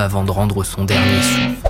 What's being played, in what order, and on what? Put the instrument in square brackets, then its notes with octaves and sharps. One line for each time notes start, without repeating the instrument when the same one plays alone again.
[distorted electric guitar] C2 G3 [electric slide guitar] B3 C#5